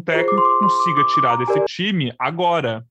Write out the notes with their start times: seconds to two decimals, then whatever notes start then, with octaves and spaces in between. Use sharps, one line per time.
0.11 F4 G#4 C5 C7
0.28 D6
0.38 C6
0.45 D6
0.63 C6
0.80 D6
0.97 D6
1.14 D6
1.30 A#5
1.48 G4 A#4 D5 G#5